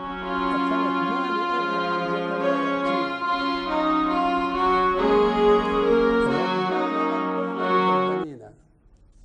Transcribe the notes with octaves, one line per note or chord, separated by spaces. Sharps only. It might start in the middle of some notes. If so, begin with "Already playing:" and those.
Already playing: F#3 C#4
F4
F3 G#3 C#4
C#4 C#5
F4
F#3 C#4 F4
D#4
F4
F#3 F#4
F#3 G#3 A#3 C#4 G#4
A#3 A#4
F#3 F#4
F#3 A#3 C#4 D#4
F#3 F#4